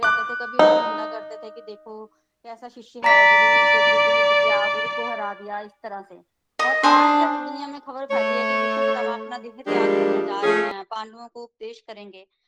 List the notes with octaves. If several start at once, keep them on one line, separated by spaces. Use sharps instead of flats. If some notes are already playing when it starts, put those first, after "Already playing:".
D6 F#6
D#4
D5 A#5 B6
D#5 D#6
D4 C5 G#5 D#6
A3 C#5
F3 G3 G#3 A#3 D4 G4
F3 A3 C#4 G#4